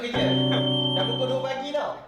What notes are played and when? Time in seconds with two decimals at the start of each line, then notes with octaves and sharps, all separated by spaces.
0.15 C3 F#3 D4 G7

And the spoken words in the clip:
kerja. Dah pukul 2 pagi tau.